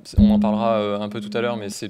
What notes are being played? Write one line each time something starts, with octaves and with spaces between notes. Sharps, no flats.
G#3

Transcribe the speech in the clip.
on en parlera un peu tout à l'heure, mais c'est